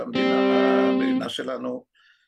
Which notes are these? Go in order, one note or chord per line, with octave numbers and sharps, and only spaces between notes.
G3 C4